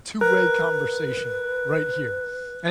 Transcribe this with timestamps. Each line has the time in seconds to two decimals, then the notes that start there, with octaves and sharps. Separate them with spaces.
0.21 A#4 B4 F#6